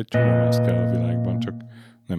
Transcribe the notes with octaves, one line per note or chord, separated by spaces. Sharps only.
A#2 B4 D#5